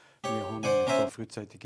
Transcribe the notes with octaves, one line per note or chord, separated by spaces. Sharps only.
G4 C#5
C5 D5 F#5 G#5
C#4 A#4 C5 E5 G#5